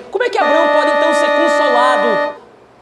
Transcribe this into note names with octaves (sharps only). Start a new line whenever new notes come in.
D4 D#5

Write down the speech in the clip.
Como é que Abraão pode então ser consolado